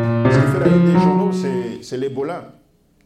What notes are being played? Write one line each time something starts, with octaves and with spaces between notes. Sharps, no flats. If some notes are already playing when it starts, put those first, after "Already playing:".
Already playing: A#2
C3
C#3
F3
F#3